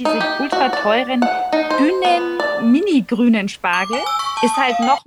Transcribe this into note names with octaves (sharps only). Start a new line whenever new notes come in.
D#4
G4
F#4
D5
F#5
D#4
C5
B3
D5
D6
G#5
E6
C#6
A5
D#6
F5
G5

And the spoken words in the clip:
diese ultra teuren, dünnen, mini-grünen Spargel. Ist halt noch